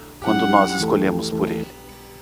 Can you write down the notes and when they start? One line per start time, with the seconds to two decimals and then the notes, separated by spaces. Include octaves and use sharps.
0.25 F#3 C#4 E4 F#5
0.79 E2 E3 A3 E4 A4
1.32 E2 E3 A3 E4 A4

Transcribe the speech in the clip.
quando nós escolhemos por Ele.